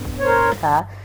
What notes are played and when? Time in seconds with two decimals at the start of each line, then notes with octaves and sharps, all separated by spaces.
0.19 C#5
0.23 C5
0.26 A#4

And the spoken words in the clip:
tá?